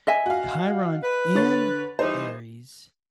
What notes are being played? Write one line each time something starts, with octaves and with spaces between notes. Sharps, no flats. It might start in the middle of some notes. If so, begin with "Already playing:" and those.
D#5 E5 G#5
F#4 F5
B4
D3 C#5 A6
E3 G3 D#4 C5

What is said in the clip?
Chiron in Aries.